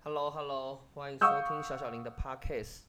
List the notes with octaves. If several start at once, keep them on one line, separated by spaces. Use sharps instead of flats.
F5 F#5 C#6 D#6 E6 G6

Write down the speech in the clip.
Hello Hello，欢迎收听小小林的 Podcast。